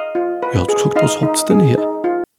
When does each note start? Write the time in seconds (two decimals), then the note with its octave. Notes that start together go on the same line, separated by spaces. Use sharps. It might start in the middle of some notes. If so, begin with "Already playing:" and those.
Already playing: D#5 F5
0.15 F4
0.43 B4
0.69 G#4
0.96 D#4 D#5 F5
1.23 D#4
1.50 G#4
1.78 D#4
2.04 F4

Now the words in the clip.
Er hat gesagt, was habt's denn her?